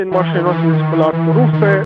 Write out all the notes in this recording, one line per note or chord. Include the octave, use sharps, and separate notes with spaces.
E3
D#3
D#3
E3
D#3
E3
E3
D#3
D#3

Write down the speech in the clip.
în mașinile noastre de spălat rufe,